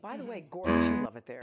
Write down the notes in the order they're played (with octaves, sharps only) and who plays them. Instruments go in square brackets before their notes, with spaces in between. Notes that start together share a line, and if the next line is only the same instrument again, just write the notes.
[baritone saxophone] E2 [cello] G#3 B3